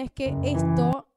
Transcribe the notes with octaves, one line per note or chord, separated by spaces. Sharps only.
F#1
E3